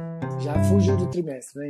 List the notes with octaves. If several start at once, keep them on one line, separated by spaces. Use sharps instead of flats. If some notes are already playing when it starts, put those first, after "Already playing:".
Already playing: E3
C3
G2 E4
C3